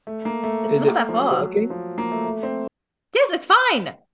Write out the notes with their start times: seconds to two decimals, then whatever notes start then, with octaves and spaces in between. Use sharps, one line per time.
0.07 A3
0.25 A#3
0.44 A3
1.09 F3
1.16 F#3
1.70 F3
1.98 A#3
2.12 A3
2.25 A3
2.43 C4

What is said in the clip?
It's Is not it that far. Working? Yes, it's fine.